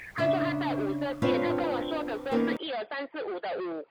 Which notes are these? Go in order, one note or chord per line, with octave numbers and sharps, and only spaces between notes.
C#3 D4 E5
C4 D4 F4 B4 C#5
D#3 A#3 B3 C#4 D#4 A#4